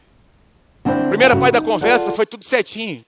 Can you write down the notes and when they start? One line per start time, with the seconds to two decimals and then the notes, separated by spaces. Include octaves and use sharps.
0.85 D3 C4 D4 E4 C5
1.20 F4 F#5 G#5
1.33 A2 C#3 A3 F#4
1.53 D#4
1.81 F4 G#4 A4 D5 F#5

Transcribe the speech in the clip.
Primeira parte da conversa foi tudo certinho.